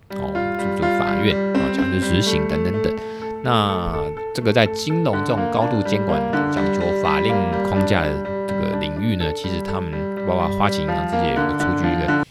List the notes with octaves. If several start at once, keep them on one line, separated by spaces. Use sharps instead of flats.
G3
F4
G3
F4
G3
G3
C4
C4
G3
A3
A3
A3
A3
A4
A3
A4
A4
A4
A3
A4
A4
D3
A#3
D4
G3
A#3
D3
G3
G3
G3
A#3
G3
D4
G3
G3
G3
D4
D4
A4
G3
A4
G3
G3
G3
G3
F3
A#3
D3
D3
F3
D3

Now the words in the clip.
哦，诉诸法院，哦，强制执行等等等。那这个在金融这种高度监管、讲求法令框架的这个领域呢，其实他们包括花旗银行之前有个出具一个。